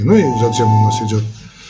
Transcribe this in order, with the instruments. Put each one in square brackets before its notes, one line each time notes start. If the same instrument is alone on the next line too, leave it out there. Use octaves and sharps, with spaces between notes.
[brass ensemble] F#1 B2 F#5 A5